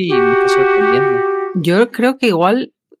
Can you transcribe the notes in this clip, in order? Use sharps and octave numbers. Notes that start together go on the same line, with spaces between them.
F#4 G4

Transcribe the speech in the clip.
y me está sorprendiendo. Yo creo que igual,